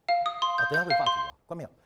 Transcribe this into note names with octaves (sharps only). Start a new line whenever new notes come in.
F5
D#6
C6
G6
G6
F5
C6